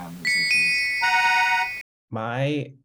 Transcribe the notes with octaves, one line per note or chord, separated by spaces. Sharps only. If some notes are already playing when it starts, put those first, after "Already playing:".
B6 C#7
D#7
F#5 A#5